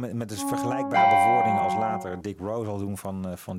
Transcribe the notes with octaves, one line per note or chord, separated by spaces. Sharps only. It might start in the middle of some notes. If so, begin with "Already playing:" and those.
C#4
F#3 F5 G5 B5